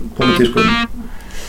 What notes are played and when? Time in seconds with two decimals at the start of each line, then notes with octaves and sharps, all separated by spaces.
0.21 F3
0.57 A3
0.68 A#3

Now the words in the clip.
politískum